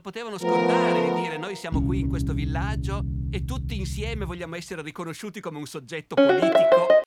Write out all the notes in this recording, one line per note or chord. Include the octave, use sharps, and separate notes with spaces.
F3 A3 B3 A#4
D#1 C2 C#4
C#4
F#4
E4
E5
C5
D#5